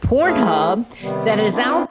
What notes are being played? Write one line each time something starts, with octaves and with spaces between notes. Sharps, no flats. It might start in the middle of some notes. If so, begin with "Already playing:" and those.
A3 E4 G#4 B4 C#5 F5
C3 D#3 G3 B3
B3 C4 D4 E4 F4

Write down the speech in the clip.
Pornhub that is out